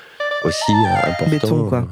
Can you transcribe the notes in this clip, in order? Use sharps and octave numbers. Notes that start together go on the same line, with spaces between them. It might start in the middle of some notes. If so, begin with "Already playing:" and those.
D5
D5
D5
D#5
A#5
A5
G5
F5
D#5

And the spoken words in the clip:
aussi important, Béton, quoi.